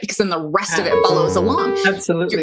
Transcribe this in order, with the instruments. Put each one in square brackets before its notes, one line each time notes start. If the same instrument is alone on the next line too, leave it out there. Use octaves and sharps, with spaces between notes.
[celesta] A4 A#4 B5 [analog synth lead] C#5
[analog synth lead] D#3
F#2
G4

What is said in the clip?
Because then the rest of it follows along. Absolutely.